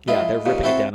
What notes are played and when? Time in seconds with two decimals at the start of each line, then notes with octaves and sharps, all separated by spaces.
0.08 G#3 E4 F4
0.46 D#2 A#2 C#3
0.63 C4 E4 F#4 A4 C5 C#5